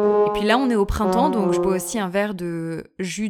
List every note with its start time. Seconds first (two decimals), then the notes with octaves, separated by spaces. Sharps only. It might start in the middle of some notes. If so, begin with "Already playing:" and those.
Already playing: G#3
1.03 F#3
1.40 F3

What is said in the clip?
Et puis là, on est au printemps, donc je bois aussi un verre de jus